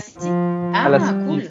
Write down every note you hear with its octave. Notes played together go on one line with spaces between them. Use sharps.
F3
G3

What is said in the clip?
City? Ah, la City, cool.